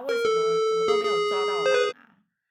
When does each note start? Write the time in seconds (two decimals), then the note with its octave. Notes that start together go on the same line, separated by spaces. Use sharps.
0.09 A#4
0.25 A4
0.88 G#4
1.05 G#4
1.66 C5
1.74 B4